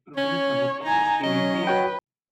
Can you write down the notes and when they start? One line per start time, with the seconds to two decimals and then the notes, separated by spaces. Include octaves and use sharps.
0.18 C#4 C#5
0.84 D#4 G#5 A#5
1.23 F#3 C#4 D#5
1.67 F#4 B4 C#5 G5